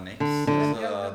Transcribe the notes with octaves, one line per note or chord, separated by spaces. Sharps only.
D3
D3